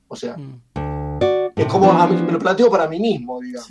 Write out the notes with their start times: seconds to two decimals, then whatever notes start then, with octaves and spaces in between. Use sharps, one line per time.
0.76 D2
1.21 F#4 D5
1.57 A2 C3
1.82 E3 F3 B3 D4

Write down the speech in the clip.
O sea, mm. es como, me lo planteo para mí mismo, digamos.